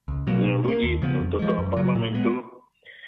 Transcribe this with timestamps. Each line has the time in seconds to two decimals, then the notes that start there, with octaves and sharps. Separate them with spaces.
0.08 C#2
0.27 B2 F#3 A#3
0.45 B2
0.65 C#4
0.68 A#3
0.83 D#2
1.02 C#3 F3 B3
1.21 F2
1.39 F3 G#3
1.58 F#2
1.77 C#3 F#3
1.95 A#2
2.15 G#3 B3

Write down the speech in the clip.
ľudí do toho parlamentu,